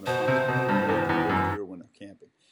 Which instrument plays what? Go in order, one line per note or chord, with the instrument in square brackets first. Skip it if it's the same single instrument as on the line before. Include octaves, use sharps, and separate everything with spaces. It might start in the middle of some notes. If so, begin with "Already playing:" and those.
[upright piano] B2 [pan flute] C5
[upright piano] C3
B2
G2
E2
E2
F#2